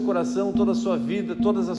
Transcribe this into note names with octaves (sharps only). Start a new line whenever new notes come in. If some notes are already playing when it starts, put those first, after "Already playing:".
Already playing: B3
A#3
A#3